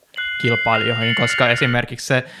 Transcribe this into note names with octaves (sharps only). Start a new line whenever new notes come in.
F#6 C7 F#7
F#6 C7 F#7
F6 A#6 F7
A6 C#7 F#7
F6 A#6 F7
F6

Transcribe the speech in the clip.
kilpailijoihin, koska esimerkiksi se,